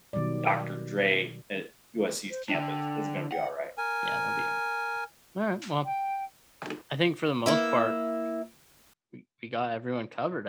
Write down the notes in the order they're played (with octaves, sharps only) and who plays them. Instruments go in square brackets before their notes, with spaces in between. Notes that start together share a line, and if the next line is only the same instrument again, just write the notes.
[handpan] B2 D#3 F#3 G3 D5
[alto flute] C5
[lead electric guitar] D3 D4 [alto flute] G5
[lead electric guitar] F#5 [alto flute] G5
[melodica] A#4 G#5
[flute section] G5
[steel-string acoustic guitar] A#3 E4 E5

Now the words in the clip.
Dr. Dre at USC's campus. is going to be all right. Yeah, they'll be all right. All right. Well, I think for the most part, we, we got everyone covered.